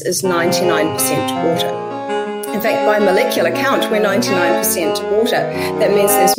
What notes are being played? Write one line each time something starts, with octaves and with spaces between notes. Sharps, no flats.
C3
F3
G#3
C3
C4
C3
F3
G#3
A#2
C#4
G#3
G#3
C#4
C#4
G#3
C#4
A3
B2
C#4
A3
F#3
B2
C#4
A3
F#2
G#3
G#3
B3
D#3
F#2
D#3
G#3
C4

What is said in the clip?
is 99% water. In fact, by molecular count, we're 99% water. That means there's